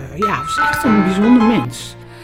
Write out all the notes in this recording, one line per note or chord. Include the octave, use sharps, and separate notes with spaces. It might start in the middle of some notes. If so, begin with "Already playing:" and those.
E6
D4 A5 E6 F#6
C3 D#3 G3
G#4 B4
A4 G#5 C6